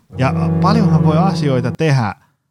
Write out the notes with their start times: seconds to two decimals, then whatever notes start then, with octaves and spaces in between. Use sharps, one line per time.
0.14 F#2 E3